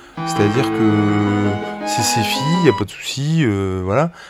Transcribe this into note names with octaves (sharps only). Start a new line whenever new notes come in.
E3 G5
A2
A2
A3 F#5
E3
A2
B3
G#3
G#3
D#4 G#5
B3
G#3
C4 B5
G3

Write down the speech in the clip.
C'est-à-dire que c'est ses filles, il n'y a pas de souci, euh, voilà.